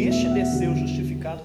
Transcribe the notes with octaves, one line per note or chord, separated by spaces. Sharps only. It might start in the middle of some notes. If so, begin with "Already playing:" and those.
Already playing: E2 B2 F#3 A3
E5
E5
F#5
E2 D3 F#3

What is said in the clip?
este desceu justificado